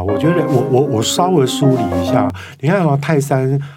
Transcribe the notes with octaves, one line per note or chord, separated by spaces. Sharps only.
C4 C#5
C3 C5
D#3
G#3
G#3
C#4
C#4
C#3
C#3
C4
F3 D#5
C4 F5
C4 C#5
C3 D#5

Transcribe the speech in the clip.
我觉得我我我稍微梳理一下，你看啊，泰山。